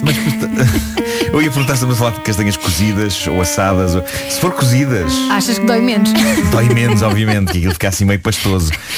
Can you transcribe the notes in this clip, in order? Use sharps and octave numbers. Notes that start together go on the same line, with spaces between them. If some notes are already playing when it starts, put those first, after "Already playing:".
Already playing: A3
A#3
D#4
D#4
D4
C#4
C#4
C4
G3
A3
G#3
G#3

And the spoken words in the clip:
Mas eu ia perguntar se estamos a falar de castanhas cozidas ou assadas. ou- Se for cozidas, Achas que dói menos? dói menos, obviamente, que aquilo fica assim meio pastoso.